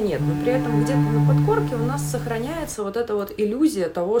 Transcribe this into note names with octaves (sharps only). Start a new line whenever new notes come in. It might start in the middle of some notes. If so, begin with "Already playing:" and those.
D3
D3